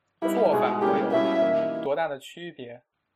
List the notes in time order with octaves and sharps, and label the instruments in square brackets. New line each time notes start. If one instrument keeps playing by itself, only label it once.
[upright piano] G3 B3 D#4 [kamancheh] E4
[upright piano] B2 G#3 D#4 [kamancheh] G#4
[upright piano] G3 A#3 C#4 E4 [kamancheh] G4
[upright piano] B2 G3 C#4 E4 [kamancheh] E5
[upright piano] E3 A#3 D#4